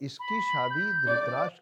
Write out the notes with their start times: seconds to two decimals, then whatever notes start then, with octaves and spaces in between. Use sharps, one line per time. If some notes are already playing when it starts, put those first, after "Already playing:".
0.20 B5
0.71 G6
1.07 D5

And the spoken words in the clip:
इसकी शादी धृतराष्ट्र